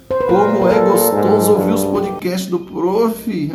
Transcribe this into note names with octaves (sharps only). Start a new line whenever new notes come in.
C5
B4
A#2 A#4
A#4
A4
G#2
G2
G4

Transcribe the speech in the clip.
Como é gostoso ouvir os podcasts do prof.